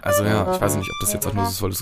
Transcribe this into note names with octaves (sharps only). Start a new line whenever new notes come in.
D5
F2
F#3
D2
D6
G#2
C#3
A#3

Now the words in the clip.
also ja, ich weiß nicht, ob das jetzt auch nur so ist, weil du es